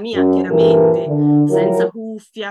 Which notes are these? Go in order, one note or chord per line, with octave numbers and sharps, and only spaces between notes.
F#2
G2 A#2 E3 G4 A4 A#4
D3
F3 F#3 E4 G4 A#4